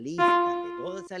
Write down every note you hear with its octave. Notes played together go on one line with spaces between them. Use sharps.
F4